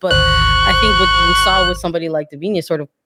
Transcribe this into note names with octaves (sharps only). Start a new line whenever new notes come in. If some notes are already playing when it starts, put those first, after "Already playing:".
G#1 D2 C5 C#6 F#6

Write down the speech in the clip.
But I think what we saw with somebody like Debinha sort of